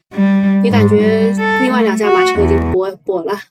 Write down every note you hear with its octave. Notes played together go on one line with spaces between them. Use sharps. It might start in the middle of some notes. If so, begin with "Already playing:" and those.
G3
G#2
G3
A4
A3
F#4
E2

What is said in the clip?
你感觉另外两驾马车已经跛跛了